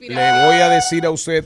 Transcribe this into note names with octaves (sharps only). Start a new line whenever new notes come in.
F#5